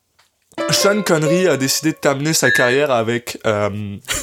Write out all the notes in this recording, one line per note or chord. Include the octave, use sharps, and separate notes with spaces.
E4 D5
F4 C5
C#5
G#6 A6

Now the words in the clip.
Sean Connery a décidé de terminer sa carrière avec, euh,